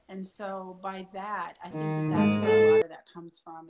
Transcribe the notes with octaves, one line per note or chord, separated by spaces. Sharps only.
D#3
G#2 G#3
A4